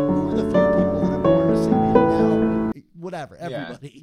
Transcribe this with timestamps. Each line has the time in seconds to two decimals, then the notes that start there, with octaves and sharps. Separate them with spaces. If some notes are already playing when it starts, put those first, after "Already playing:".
Already playing: D3 C#5
0.09 F#2
0.32 A3
0.54 F#2 D5
0.78 F#2
1.02 F#2
1.24 E3 C#5
1.49 A3
1.71 A2
1.95 A2 B4
2.19 A3
2.42 A3